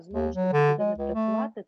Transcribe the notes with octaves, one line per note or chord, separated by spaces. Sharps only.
D#2
F#3
D3
G#3
C#2
A3